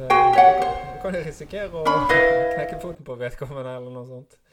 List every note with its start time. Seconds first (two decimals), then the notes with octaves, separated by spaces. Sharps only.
0.10 F#4 G#4 C5 G5
0.33 G4 C#5 F#5
0.62 C5
1.85 C#4 D4 B5
2.09 E4 B4 D#5 F5